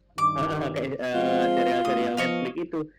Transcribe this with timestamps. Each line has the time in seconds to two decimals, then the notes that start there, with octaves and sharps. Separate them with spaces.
0.18 G2 D#3 D6
1.14 F3 G#3 C4 F4
1.85 A1 D#6
2.17 F3 B3 C#5 D#5 F5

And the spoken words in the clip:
Ah, kayak eh, serial-serial Netflix itu